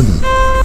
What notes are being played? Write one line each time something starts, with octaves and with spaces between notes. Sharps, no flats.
C5